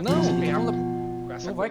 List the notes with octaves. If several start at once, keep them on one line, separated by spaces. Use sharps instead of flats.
B2 F3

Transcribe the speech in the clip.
não, não tô falando da... com essa não vai